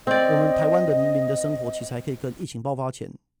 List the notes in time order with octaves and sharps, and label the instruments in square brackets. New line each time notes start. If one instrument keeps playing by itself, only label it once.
[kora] C4 D5 [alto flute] D#5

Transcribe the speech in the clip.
我们台湾人民的生活其实还可以跟疫情爆发前